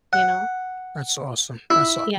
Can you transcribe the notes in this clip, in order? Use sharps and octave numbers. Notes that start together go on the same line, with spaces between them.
F#5
E4